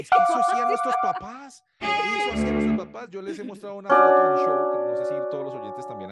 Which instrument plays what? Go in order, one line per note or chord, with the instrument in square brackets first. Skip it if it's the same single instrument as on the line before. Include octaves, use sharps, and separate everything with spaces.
[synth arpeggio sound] F5 F#5 D6
[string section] G#4
D2
[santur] C#4 D4 F#4 D5